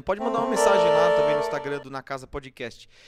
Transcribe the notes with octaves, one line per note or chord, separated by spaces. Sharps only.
A3 C4
A3 A4 A#4 D5